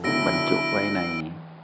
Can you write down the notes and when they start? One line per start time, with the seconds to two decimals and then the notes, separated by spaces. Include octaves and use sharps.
0.04 B1 D3 E4 E6 A#6 D7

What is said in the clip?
บรรจุไว้ใน